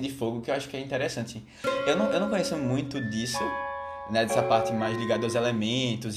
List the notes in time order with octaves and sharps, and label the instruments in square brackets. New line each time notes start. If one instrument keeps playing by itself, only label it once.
[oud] C#4 C5
[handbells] A6
C#5 G#5 B5 C#6 G#6
F#4 A4 C#5 F5 G5 C#6
F4 A#6